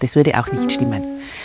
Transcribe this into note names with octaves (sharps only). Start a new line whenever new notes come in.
G4
B3
C#4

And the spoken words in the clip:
Das würde auch nicht stimmen.